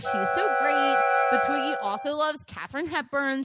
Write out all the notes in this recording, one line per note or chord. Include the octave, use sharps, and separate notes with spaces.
B4 C#5 E5 F#5 G5